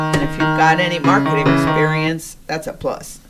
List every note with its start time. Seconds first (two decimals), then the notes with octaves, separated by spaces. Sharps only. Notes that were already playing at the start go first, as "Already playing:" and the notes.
Already playing: D#3
0.40 D#3
1.04 C#3
1.26 D#3
1.46 C#3 E3
1.67 D#3